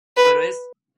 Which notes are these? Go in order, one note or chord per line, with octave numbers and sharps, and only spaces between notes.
B4